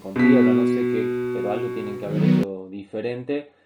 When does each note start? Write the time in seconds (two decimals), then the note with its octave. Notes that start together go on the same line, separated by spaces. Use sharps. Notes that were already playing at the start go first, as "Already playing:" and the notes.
0.16 B2 B6
2.04 D#3 F#3 B3